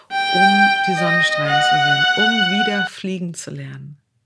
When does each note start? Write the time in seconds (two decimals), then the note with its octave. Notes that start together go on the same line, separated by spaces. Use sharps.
0.12 G5
0.97 D#5
1.46 F#5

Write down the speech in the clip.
um die Sonnenstrahlen zu sehen, um wieder fliegen zu lernen.